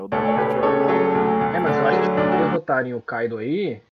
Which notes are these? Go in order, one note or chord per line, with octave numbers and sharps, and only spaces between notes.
D2 A4 C#5
C#5
D2 G4 B4
C#3 A4 C#5
F#3 A4 C#5
D2
D2
D3
F#3
D2 D4
F#4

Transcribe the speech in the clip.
O dono do jornal. É, mas eu acho que derrotarem o Kaido aí,